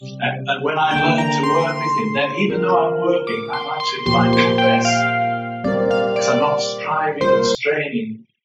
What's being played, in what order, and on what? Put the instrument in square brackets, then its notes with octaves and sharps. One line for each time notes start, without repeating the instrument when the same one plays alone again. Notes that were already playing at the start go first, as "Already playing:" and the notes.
Already playing: [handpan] C3 G3
[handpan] D3 A#3 D4 [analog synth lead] G5
[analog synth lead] A#5
C6
[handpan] F3 C4 F4 A#4
[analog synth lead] D6
C6
C6
[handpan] A#2 F3 A#3 G4 [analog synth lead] C6
[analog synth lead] C6
G5
F5
[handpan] G3 C4 A#4 [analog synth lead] D5
[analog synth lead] F5
D5
[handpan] G3 A#3 F4 A#4 [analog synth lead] C5